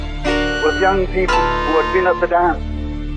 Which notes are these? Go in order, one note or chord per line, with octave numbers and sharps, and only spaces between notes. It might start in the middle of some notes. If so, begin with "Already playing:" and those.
D4 F#4 A#4 F#6
D#4 F4 B4 A5 E6 F6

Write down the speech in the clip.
with young people who had been at the dance.